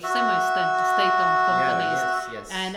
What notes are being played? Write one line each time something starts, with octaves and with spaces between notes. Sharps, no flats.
F#4 E5